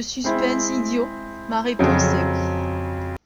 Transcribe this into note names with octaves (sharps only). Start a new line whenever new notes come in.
G#3 C4 E4
F2 C#3 F#3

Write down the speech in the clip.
suspense idiot. Ma réponse est oui.